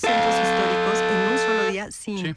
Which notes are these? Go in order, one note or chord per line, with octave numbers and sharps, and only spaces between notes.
A4 F5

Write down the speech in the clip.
centros históricos en un solo día sin Sí.